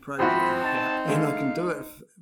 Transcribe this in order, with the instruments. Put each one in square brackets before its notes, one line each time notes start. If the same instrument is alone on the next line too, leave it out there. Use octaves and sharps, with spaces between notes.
[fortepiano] G#1 E4 F#4 [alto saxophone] F3 [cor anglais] C4 [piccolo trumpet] B5
[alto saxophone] D#4 [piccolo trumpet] A5
[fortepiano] D3 G#3 A3 [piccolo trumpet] F5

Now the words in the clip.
project. Yeah. And I can do it f-